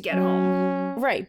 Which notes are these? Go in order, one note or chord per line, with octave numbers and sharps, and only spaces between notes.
F#3 C#4